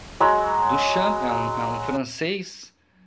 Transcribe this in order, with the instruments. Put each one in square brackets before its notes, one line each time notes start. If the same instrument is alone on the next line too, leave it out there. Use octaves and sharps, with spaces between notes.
[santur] F#3 G#3 B5